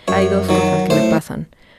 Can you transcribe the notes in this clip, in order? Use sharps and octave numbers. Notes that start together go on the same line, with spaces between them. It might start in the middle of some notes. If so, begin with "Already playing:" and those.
F#2 C#5
D#3 F#3
A2 C5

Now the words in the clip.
Hay dos cosas que me pasan.